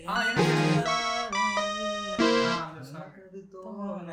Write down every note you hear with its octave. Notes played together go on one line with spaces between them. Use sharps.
F#6
D#3 F3 G#4
E5 C#6
B5 D6
D#5
A#3 E4 C5